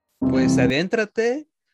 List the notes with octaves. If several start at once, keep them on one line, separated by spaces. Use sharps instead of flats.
F2 C3 E3 G3 C4